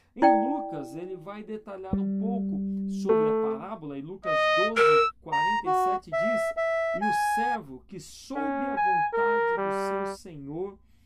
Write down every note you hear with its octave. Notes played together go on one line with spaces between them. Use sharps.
E4 D5 G5
G3
A3
D#5
A#4 E6
A#5
F#4
E5
E5
G#5
C#4
G#5
A#4
G3